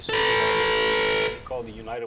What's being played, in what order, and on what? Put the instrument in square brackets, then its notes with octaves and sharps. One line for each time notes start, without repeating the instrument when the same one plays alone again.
[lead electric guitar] A4 B4